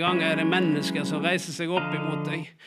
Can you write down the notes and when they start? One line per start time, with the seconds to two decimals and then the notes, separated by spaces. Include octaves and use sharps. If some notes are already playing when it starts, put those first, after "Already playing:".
0.07 E3 F#3 G#3 C#4
1.77 D3 F3 D#5 F5 A#5